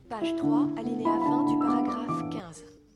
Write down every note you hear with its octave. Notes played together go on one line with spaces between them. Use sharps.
E4
D3
D3
B3
E4 B5
B5
D3 A5
D3 B5
E6
B3 D6
D4 D6
E3 D6